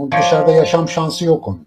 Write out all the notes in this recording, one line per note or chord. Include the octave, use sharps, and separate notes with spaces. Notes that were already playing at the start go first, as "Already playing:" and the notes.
F3 C#5 D5